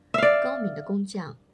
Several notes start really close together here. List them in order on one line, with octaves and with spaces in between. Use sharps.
E5 F5 D5